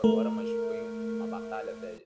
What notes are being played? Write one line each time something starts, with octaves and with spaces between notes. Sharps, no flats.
A3 A#4